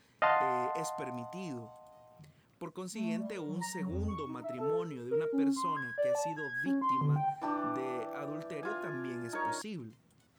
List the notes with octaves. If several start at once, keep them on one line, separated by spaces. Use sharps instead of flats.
D#5 F5 F#5 A5 C6
A3
G3
A#4
F#3
A#5
F#3
F2
C#6
D#4
E5
A4
A#4
C#4
C6
G#6
D5
A5
G#6
C#4
C6
D3
G5
E3 D4 G4
F4 G#5
D#4 A#4 C#5